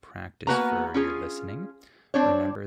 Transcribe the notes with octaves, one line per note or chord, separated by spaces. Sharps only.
A#3 B3 F#4 B4 G#5 A#5
C#4 F4 G#4
C4 D4 C#5